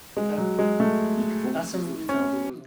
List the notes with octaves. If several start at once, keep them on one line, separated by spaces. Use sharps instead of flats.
G#3
F#3
G#3
A3
C#4